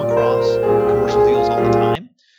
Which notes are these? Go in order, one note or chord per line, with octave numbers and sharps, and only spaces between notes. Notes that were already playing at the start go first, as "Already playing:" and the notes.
Already playing: A#2 G3 D5
A#4
C5
A#4
A#2 G3 G#4
G#4
G4
G#4
F4
A#2 G3 F4